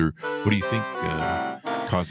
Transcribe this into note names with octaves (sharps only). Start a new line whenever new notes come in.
D3 D4 A4 B4
C3 G3 G4 C5
D#2 B3 F#4 B4
A2 C3 F#3 G3 E4 F#5
A2 C3 D#3 A#3 C#4 E4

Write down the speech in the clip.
or what do you think uh caused